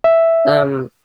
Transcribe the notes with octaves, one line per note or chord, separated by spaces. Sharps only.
E5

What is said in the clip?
um